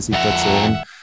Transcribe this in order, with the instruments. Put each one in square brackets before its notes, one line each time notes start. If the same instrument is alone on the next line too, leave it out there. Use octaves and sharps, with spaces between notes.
[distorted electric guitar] F2 A#5 [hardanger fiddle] E5 F#5